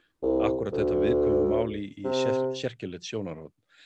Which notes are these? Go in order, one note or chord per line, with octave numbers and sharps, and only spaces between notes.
C2
D2
C3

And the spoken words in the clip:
akkurat þetta viðkvæmum máli í, í sér, sérkjölet sjónarótt.